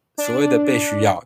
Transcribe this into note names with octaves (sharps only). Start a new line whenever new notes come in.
D4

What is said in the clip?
所谓的被需要。